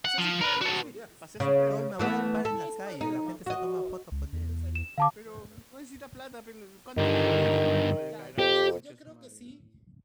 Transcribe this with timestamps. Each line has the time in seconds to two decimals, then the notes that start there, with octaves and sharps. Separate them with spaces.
0.05 F#5
0.18 F3
0.42 A#4 B4
0.62 F#4 A4
1.40 C#3
1.99 E3 A3 B3
2.45 A4
3.01 D#4
3.46 F#4 D#5
4.12 C#2
4.33 E2
4.75 E7
4.98 D3 F5 A5 D6
6.97 G2 D3 D#3
8.38 F2 G4